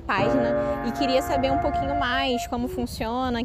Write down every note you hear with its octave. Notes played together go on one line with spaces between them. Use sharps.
A#2 C#3 D5
F5
F#4